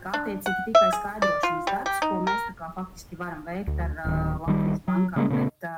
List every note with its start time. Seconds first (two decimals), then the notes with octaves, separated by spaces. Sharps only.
0.14 D4
0.46 F#5
0.75 E5
0.93 G#4
1.22 D5
1.43 F4
1.67 G3
1.86 G4
2.02 D#4
2.27 A#4
3.67 D2
4.05 D1 D#3
4.46 A#1 D#3 G3
4.88 F#3
5.16 C#3 G3 G#3 A#3
5.29 A#2 C#3 A3 B3